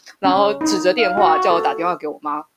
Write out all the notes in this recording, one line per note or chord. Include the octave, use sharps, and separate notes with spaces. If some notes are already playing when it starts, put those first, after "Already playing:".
C#4
D#4
F5
F#4
A4